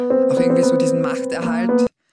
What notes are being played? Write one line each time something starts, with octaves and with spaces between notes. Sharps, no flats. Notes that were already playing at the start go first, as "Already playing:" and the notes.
Already playing: B3
C4
B3
C4
B3
A#3
B3